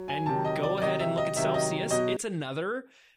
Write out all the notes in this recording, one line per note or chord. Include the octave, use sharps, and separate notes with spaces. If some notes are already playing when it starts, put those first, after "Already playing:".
Already playing: F#3
G#5
C3 D#3 F#3 A5
D#5
D5
D5
C3 D#3 F#3 D#5
E5
D#5
C3 D#3 F#3 E5
D#5
B2 F#3 D#5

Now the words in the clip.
And go ahead and look at Celsius. It's another